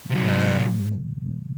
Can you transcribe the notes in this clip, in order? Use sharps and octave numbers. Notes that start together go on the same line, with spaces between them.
C3 F#3